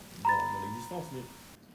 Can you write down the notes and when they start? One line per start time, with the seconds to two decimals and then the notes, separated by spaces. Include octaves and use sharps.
0.25 A#5 B5 A6